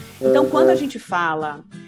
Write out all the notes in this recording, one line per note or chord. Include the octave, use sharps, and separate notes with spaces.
C3
C3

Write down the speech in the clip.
Então, quando a gente fala